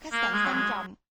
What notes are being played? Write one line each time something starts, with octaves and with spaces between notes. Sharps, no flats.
A#3
G#3
F#3
G#3